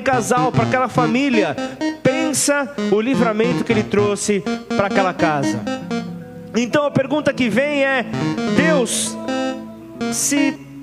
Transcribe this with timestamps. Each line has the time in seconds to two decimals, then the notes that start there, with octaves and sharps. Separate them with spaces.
0.13 C3
0.37 D#3
0.54 C3
0.61 A#2
0.98 D#3
1.34 D#4
1.58 C4
1.81 D#4
2.05 C4
2.78 G#3
3.14 F3
3.44 F3
3.51 D#3
3.71 C3
3.74 A#2
3.99 A#2
4.46 A#3
4.71 A#3
4.90 A#3
4.95 C4
5.19 D#4
5.43 D#4
5.67 C4
5.91 A#3
8.13 C3
8.21 D#3
8.37 A#3
8.47 G#3
8.56 F3
9.28 C4
10.01 A#3
10.37 D#4